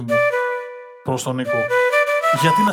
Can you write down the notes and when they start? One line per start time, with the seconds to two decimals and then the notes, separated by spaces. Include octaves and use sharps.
0.09 D5
0.32 B4
1.46 D5
1.69 B4
1.92 D5
2.07 D5
2.22 E5
2.37 B5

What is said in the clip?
μου προς τον Νίκο γιατί να